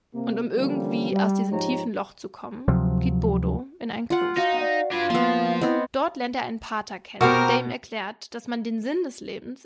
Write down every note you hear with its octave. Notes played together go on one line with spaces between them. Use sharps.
C3 A#3
D3 E3 F3 G3 A#3 C#4
G3
G#2 F3 D#4 G4 C#5 A#5
D2 C3 F3 F#3
F4 F#5
D#4 F#4 F5
D5 F5
D4 F4 B4 G#6
F3 A#3 B3 C6
B3 C4 E4 D#5
B2 F#4 G4 A#4 C5